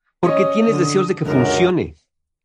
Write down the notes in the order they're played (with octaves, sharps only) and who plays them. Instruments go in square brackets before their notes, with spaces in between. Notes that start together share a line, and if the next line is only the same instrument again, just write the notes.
[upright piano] C#4 C#5 D#5 [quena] D#6
[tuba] D3
[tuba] C#2 [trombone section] F#2 [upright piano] D3 [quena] A#4